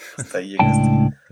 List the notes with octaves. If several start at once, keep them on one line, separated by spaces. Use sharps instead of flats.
C#2 A2 D4 G5 A5